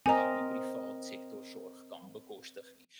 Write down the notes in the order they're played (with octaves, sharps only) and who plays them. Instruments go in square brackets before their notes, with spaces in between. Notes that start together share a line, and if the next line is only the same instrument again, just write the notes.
[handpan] C4 A#4 D#5 [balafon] G#5 A#5